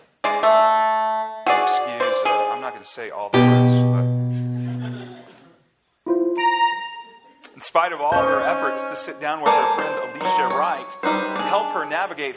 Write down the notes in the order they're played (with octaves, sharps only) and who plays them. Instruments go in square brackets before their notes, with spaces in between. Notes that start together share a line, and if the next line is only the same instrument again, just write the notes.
[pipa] G#3 D5
A3
F#4 G#4 D5
C5 D5
G#4
[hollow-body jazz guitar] B2 G4
[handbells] E4 F4 C5
[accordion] A#5 [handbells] D7
[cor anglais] C#4 [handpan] C5 D#5 [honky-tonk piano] C#6 G6
[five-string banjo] A4 A#4 C5 D5 G#5
C5
D#3 F#3
C#5
G3 D#4 B4 C5
D4 G#4